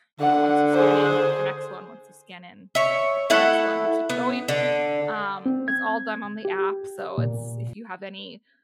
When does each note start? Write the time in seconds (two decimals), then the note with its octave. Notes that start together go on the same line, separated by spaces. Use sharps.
0.20 D3 F#5
0.73 G#4 C5
2.75 C#5 E5
3.30 A3 E4 A4 F#5
4.10 B3
4.48 D3
5.46 C4
5.68 G#6
6.45 G4
7.18 A#2